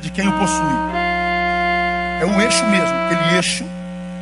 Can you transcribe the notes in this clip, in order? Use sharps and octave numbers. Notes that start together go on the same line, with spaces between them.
D#4
F4
E4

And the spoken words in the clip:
de quem o possui. É o eixo mesmo, aquele eixo